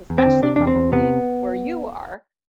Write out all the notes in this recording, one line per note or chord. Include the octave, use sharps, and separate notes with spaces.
E2
C4
D3
C3 D4
E2 D4
C4
E2
C3 B3